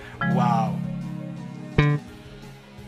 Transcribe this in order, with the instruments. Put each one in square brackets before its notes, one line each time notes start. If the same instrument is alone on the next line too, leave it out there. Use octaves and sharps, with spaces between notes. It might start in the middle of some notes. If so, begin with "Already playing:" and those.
[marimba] C#3 F3 G#3
[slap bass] D3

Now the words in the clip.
Wow.